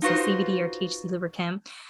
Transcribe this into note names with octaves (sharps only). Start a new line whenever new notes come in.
D#4 F4 F#4 B4 C5